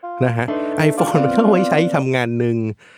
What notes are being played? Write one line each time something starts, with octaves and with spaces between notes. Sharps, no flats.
F4
A3 D4 D#4 B4 C6
F4 D5 F#5
B3 C4 D5 F5 F#5